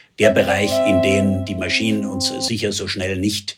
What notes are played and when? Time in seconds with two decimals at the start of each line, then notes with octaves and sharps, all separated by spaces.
0.22 C4 E5
0.47 D5
0.71 E5
1.67 C4